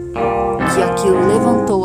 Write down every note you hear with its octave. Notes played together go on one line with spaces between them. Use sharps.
A#2 G3
F2 G#2 G3 G#3 A4
A#2 F3
G#2 C3 G#3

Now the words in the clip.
que aquilo levantou